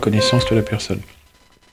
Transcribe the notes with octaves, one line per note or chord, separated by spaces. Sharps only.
C5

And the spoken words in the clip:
connaissance de la personne.